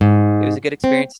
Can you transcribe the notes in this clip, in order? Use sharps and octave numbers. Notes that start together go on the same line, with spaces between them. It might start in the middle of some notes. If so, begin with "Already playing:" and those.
G#2
C4